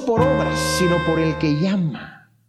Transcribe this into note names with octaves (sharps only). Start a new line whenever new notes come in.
D#2 C5